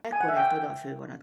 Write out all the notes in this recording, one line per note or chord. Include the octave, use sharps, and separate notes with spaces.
G#5
F#5
E5
G5